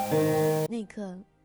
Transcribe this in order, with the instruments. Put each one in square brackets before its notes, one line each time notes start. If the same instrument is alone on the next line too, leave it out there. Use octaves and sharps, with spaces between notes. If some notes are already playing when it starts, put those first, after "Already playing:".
Already playing: [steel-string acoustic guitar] G#2 G5
D#3